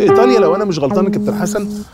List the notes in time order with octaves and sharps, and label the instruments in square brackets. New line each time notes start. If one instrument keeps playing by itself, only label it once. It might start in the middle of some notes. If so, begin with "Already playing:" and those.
Already playing: [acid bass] G#3
[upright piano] G4
[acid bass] G#3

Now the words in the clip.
إيطاليا لو أنا مش غلطان كابتن حسن